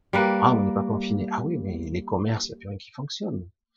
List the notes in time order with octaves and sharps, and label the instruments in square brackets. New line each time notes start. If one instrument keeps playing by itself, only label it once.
[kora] G3 A#3 B4